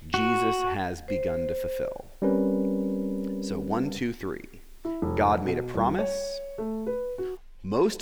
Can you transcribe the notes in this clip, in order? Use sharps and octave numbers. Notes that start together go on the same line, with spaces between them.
F#4
C5
G3 C4 C#4 A#4 B4
E4
F1
B2
D#1
C#5
A3
B4
F#4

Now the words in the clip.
Jesus has begun to fulfill. So, one, two, three. God made a promise. Most